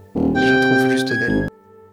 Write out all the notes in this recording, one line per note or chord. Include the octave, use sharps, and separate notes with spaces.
D#1
C3 G5
G#6
G#1